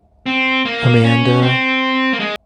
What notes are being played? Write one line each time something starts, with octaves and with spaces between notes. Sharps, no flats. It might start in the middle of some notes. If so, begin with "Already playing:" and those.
C4
A#3
C#4
C4
A#3
G#3